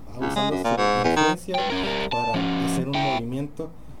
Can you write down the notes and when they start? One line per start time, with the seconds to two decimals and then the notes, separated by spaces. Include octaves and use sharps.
0.21 C#2
0.36 G#3
0.51 F#2
0.64 A#2
0.77 G#2
1.04 E2
1.16 D#3
1.55 B4 G5
1.70 C#4 A#4
1.83 G3 A#4
2.12 A5
2.34 F3 C#4
2.95 E4 G5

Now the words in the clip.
usando su influencia para hacer un movimiento